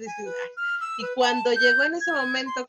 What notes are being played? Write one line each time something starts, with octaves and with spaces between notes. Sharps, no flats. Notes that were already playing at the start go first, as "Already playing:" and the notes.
G#5
B4
F6
E6
B4
A5
G6
G#6
C6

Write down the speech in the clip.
dices, "Ay". y cuando llegó en ese momento